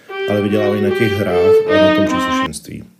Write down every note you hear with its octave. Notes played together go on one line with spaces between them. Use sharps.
G4
F#4
G4
A4
D#4
C4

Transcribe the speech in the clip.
ale vydělávají na těch hrách a na tom příslušenství.